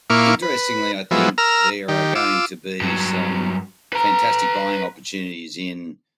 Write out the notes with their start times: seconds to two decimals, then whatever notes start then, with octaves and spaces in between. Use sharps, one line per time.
0.10 A#2 A#3 E4 F5 C#6 D6
0.42 B4
1.11 F3 F#3 G#3 B3 E4
1.38 A#4 A#5 E6 F6
1.88 D#3 G4
2.15 F4 D6 E6
2.81 G2 F#3
3.93 B4 A#5